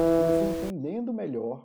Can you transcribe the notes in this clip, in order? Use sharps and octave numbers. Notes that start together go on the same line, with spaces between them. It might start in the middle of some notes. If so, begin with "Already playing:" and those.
Already playing: E3